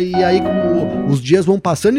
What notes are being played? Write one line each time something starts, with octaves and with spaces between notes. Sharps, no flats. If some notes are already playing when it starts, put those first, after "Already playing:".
F#2 F#5
F#3 B3 E4
F#2 D#5
F#3 B3 E4
A2
G3 B3 F#4